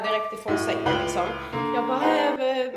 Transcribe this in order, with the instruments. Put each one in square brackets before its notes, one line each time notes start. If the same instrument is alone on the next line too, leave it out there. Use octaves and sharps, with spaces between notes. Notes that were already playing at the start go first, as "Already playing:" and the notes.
[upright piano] D6
A2 F#4
C#2 A2 F4 B4 G5 F#7
D3 A#3
A#3 D#4 G#4 B4 C5 F#5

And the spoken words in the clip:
direkt ifrån sängen liksom. Jag bara, eh,